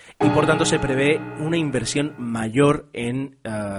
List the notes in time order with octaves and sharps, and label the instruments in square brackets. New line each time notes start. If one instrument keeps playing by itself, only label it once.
[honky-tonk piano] B1 D4 G#4 F#5 G#5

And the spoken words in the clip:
Y por tanto se prevé una inversión mayor en eh,